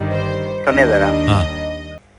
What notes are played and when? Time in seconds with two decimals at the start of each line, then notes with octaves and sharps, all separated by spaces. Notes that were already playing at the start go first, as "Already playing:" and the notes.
Already playing: G1 G2 D#3 G3
0.12 C5
0.68 D#2 D#3 G3 D4 D#5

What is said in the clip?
सुने जरा। हाँ।